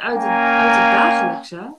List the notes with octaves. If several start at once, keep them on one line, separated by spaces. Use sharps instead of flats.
A#3 C#4 F5 G5 G#5 A#5